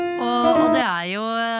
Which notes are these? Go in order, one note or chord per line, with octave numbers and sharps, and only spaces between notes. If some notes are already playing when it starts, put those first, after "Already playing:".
Already playing: F4
E4
D#4
E4